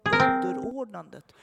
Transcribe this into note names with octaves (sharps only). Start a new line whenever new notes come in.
G#4
A#4
C4